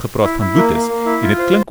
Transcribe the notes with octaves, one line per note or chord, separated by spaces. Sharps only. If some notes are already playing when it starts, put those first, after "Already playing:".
E4
E4
A#3
A#3
A#3
E4
F4
C5